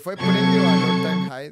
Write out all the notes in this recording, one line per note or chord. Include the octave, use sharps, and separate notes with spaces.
C3 F#3 A4 C#6 G#6